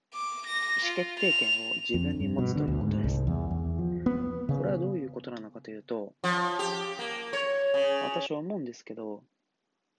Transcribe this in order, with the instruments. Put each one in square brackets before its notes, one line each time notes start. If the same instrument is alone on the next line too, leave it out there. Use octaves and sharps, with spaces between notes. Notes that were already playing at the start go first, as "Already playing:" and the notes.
[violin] D6
A#6
F4
F7
[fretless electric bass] F2
G2
B2
D3
D2
G#2
C2
E2
E2
F3
B3
C#3
[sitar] F3
G4
A#3
C#5
C#3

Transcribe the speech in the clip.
意思決定権を自分に持つということです。これはどういうことなのかというと、私は思うんですけど、